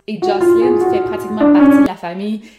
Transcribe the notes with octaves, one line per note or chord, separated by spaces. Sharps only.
F#4
F4
G#4
F#4
D4
C#4